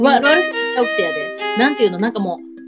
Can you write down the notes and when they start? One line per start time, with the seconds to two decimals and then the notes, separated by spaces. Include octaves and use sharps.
0.25 D#5
0.53 A#4
0.82 D#5
1.39 G#4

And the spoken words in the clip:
わ悪くてやで。なんていうのなんかも